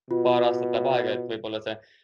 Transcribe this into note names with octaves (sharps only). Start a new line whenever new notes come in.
B2 F4